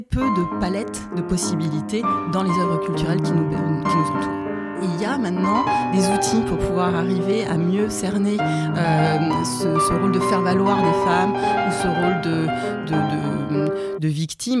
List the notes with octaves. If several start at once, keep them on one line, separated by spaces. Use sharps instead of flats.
G#2 C6
G#2
G#3
F3
G#2
G#2
G2 D6
G2
C6
G3
D#3
G2
G2
G2 C6
G2
G#3
F3
G2
G2
C6
B5
B2 G#5
G3
G#5
G5
B2
G3
B2
G3
G#2
G#2
G#3
D#3 F5
G#2
G#5
G5
G#2 F5
G5
B2 B5
G3
D6
B2
G3 C6
B2
B5
G#5
G3 B5
B5
B2 G#5
G5
G#3 G#5
G5
F5
B2
G5
G5
G#3 F5
B2
F5
G#3
G#2 G5
G#2
G3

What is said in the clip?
peu de palettes de possibilités dans les œuvres culturelles qui nous, qui nous entourent il y a maintenant des outils pour pouvoir arriver à mieux cerner euh, ce, rôle de faire valoir des femmes ou ce rôle de, victime